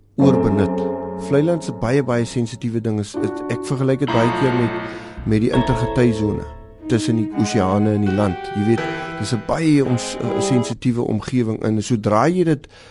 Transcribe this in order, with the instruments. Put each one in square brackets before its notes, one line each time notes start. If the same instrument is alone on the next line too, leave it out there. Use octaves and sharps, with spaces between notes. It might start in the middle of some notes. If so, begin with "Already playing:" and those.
[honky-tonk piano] F#2 A3 C4 G#4
[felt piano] D4 F#4
[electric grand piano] B1 A2 A#5 [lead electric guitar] F3 [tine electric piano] E4
[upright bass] A#1
[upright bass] D1 C#4 [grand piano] E4 A#5 [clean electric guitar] A4 C5 C#5
[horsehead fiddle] D#4
G#3 F#5
[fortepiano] F#4 [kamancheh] G4
[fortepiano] E3
[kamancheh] G#3 C4
[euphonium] G3 [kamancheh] E4 G#4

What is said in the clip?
oorbenut. Vlei land se baie baie sensitiewe ding is ek vergelyk dit baie keer met met die intergetyzone tussen die oseane en die land. Jy weet, dis 'n baie ons uh, sensitiewe omgewing en sodra jy dit